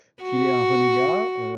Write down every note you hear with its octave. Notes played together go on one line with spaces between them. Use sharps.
F#4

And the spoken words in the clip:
qu'il est un renégat,